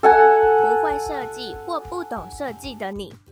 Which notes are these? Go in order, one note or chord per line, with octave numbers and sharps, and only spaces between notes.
A4 F#5 G#5